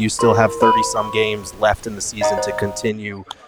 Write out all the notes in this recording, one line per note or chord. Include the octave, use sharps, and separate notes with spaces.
E4 A#4 C6
C5 B5
C#6
D#5 F#5 A#5 D#6
C5